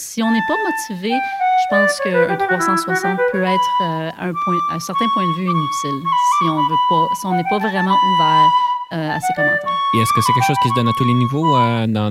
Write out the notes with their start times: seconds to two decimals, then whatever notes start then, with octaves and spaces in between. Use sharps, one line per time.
0.21 A5
1.10 G5
1.39 F#5
1.70 D5
1.98 C#5
2.13 B4
2.28 G4
2.38 G4
2.48 F#4
2.58 E4
2.87 F#4
3.02 G4
3.17 B4
3.32 C#5
3.46 B5
4.34 D6
4.94 C#6
5.47 D6
5.53 C#6
6.05 C#6
6.12 B5
6.32 D6
6.41 C#6
6.57 B5
6.71 B5
7.29 F#5
7.44 G5
7.60 A5
7.75 A5
7.89 B5
9.08 A5
9.22 F#5
9.37 D5
9.65 C#6
10.09 D6
10.16 C#6
10.26 B5
10.40 G5
10.55 B5
10.69 C#6
10.84 C#6
11.42 B5